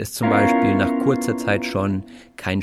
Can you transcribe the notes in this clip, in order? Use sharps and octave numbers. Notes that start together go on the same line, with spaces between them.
B3 C#4 E4 F4 A#4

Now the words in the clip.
es zum Beispiel nach kurzer Zeit schon keinen